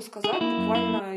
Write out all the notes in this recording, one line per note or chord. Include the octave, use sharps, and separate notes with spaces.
G#4
F#4
A#3 E4
F#2
A#3 E4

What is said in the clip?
сказать, буквально